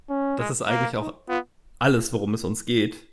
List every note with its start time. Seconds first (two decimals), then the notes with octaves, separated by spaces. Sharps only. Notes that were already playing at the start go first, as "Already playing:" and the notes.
0.10 C#4
0.39 G#3
0.69 A#3
0.99 D#4
1.29 B3 F4